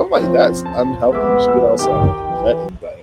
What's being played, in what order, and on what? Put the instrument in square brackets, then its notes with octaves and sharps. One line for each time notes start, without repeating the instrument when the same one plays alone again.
[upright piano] F3 C4 C#4
[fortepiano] A5
[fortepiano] G#3 E5 D6 [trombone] B3
[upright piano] A#1 E6
[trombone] D#3 [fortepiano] G4 [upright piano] G5 D6
[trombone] E3